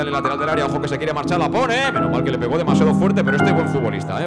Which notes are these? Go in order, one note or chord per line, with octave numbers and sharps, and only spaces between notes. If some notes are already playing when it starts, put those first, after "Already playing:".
Already playing: E2 C#3 E3 D#6
C#6
D6
D#6
E2 C#3 E3 E5 E6
E2 C#3 E3
F6
E2 C#3 E3 E5 E6
G2 D#3 G3 C4
F#6
G2 D#3 G3 C4 F5 F6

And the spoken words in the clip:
en el lateral del área, ojo que se quiere marchar, la pone, menos mal que le pegó demasiado fuerte, pero este es buen futbolista, ¿eh?